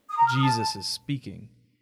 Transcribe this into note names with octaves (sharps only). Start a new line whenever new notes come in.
D#6
A#5
F6
D#6
A5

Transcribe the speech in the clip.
Jesus is speaking